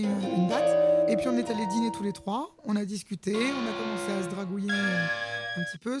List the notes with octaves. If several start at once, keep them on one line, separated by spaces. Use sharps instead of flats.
E2 A2 C4 C#4
C4 F4
E2 G2 D#4 C#5 D5 E5
F4
E2 A#5
F4 C#5
D5 F5 G#6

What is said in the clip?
une, date, et puis on est allé dîner tous les trois, on a discuté, on a commencé à se dragouiller euh, un petit peu.